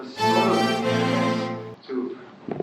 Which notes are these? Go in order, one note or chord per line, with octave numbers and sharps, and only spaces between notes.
A#2 F3 A3 A4 A5
G4 G5
A#2 F3 A3 C4 C5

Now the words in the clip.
This sort of connects to